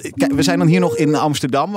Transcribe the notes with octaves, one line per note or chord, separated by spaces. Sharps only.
C#4
A#4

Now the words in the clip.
kijk, we zijn dan hier nog in Amsterdam.